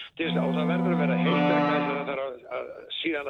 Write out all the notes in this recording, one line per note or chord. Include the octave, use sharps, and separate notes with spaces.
F3 B3
D3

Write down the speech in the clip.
þess, og það verður að vera heitt vegna þess að það þarf að, að síðan